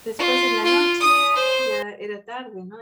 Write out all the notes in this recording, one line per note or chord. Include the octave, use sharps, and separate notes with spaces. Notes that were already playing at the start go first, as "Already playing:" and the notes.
F4
F4
D#6
C5